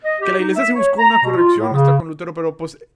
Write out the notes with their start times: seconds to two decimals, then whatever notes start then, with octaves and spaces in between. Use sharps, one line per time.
0.04 D#5
0.20 G4
0.38 D#4
0.56 E5
0.74 C#5
0.98 A#5
1.23 B2
1.36 F4
1.57 A2
1.73 C#3